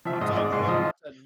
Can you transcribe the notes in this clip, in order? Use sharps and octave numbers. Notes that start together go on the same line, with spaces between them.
F3 E5
G#2 D#5
G#3 D5
G#2
F3 D#5